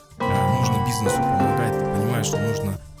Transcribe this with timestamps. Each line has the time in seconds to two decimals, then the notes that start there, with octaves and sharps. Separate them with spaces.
0.20 F#2 C3 A#3 C4 E4 G#5 B5
0.63 A#3 F#5 C#6
1.06 C#3 A#3 C4 F4 B4 G5 A#5
1.40 D3 G3 C4 F4 G4 A#4 A5
2.33 E4 A#4 D#5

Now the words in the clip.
э, нужно бизнесу помогать, ты понимаешь, что нужно